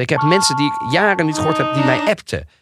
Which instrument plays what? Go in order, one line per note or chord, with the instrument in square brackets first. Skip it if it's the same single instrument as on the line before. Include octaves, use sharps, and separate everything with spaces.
[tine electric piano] A5 C#6 F6
[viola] D#4
[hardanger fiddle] D4 A#5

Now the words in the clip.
Ik heb mensen die ik jaren niet gehoord heb, die mij appten.